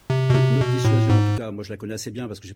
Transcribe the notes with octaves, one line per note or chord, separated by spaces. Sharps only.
C3
B2
C3
B2
A2
G#2